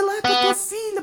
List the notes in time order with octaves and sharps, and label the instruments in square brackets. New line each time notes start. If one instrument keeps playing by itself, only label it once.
[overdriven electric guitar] B3